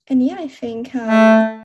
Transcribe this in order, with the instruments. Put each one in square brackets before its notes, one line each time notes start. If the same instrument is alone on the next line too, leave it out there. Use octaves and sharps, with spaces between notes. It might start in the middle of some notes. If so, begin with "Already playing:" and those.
[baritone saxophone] A3